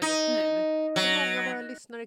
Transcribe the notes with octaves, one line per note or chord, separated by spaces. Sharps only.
D#4
F#3